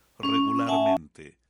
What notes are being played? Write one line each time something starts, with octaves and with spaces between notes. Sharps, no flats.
C#4 C#6
C#4 E5 F#5 G#5 A5